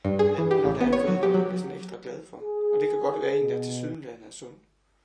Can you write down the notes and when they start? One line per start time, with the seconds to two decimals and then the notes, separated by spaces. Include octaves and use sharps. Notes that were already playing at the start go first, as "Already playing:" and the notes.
0.05 G2
0.19 G#4
0.38 E3
0.51 G4
0.65 A1
0.81 B3
0.93 C#5
1.08 F#3
1.23 G4
1.34 F#3
2.42 G#4
3.40 B2